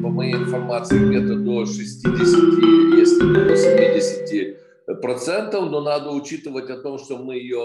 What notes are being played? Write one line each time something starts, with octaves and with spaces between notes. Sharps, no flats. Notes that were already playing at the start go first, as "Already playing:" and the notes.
Already playing: C#3 F3 A3 F4
F#4
B2 G#3 C#4 G4
E3 G3 B3 F#4
F4
E4
E4
F4
D#3 G3 B3 F#4
G4
B4
C5
B4